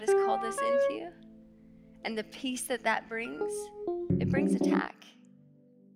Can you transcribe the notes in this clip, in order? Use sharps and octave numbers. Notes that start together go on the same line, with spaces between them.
G4
C#5
F6
G#4
F4
G#1 G2 C#3 F3 F#3
F#3 G3 C#4 E4 F#4
F#3 G3 C#4 D4 E4 F#4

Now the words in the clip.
has called us into and the peace that that brings, it brings attack.